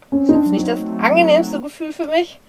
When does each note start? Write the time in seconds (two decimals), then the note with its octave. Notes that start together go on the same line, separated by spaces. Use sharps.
0.12 C4 C#4
0.29 D#4
0.34 D4
0.46 F#3
0.57 D#4
0.79 A3
1.12 F#3